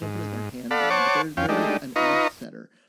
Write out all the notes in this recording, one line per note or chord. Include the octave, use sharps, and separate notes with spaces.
G#2
A4 D5 F5 F#5 B5
C5 C#5 F#5 A5 C#6 D6
F2 C#4 F5 G5
G#3 A3 D4 D#4 G4
D#4 F4 B4 D#5 A#5 C#6